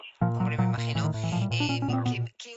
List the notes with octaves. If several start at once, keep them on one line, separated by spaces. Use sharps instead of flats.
A#2 F3
A#2 F#3
A#2 F#3
A#2
A2 E3
D#3
A2
E3
A#2 F3
G3
A#2
D4
A#2 C#4
C#4
A#2 B3
C4
B2 B3